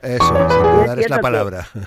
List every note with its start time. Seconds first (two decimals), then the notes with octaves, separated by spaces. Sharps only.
0.20 E2 C#6
0.35 C#5
0.39 E2
0.50 B4
0.60 E2 G#4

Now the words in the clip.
Eso es, enredar es, la palabra.